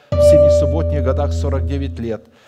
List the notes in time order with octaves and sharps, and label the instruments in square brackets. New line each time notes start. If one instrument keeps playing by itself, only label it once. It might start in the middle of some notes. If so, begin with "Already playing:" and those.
[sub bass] E2 [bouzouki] D5